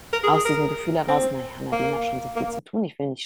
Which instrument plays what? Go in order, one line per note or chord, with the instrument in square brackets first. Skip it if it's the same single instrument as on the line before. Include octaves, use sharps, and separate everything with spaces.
[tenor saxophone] A#4
G#4
G#4
A#4
C4
A#3
A#3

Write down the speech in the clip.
aus diesem Gefühl heraus, naja, Nadine hat schon so viel zu tun, ich will nicht